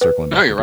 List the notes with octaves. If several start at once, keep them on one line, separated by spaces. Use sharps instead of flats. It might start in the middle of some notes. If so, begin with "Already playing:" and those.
B4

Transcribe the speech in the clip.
circling back No, you're We're